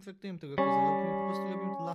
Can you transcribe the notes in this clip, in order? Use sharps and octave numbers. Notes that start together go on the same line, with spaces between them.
G3 C#4